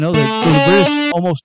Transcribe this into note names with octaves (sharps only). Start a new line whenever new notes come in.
A3
B3
C#4
D4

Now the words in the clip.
know that. So the British almost